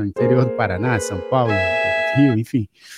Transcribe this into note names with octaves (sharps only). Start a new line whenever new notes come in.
A#3 G#4 C5
B4
E5 G#5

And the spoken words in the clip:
O interior do Paraná, São Paulo, Rio, enfim.